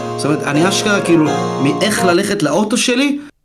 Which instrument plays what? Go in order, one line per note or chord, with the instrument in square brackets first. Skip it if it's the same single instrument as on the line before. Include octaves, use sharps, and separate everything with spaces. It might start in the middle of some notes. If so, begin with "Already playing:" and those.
Already playing: [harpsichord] A#2 G#3 C4 D#4 [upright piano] C#5
[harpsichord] A#2 G#3 C4 D#4 [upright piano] C5
[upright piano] C#5
C5
A#4
[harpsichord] A#2 F3 C4 D#4 F#4 [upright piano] G#4
[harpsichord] A#2 F3 [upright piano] A#4